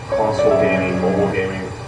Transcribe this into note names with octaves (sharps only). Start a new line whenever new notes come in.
F#2 C#3 F#3 C#4 G#4 C#5
D5
E5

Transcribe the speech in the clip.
console gaming, mobile gaming,